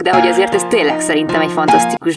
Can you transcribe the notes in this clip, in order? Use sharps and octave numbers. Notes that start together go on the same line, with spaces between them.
A#3 F5 G#5
F3
D#4
F3
A#3 F5 G#5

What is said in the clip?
de hogy azért ez tényleg szerintem egy fantasztikus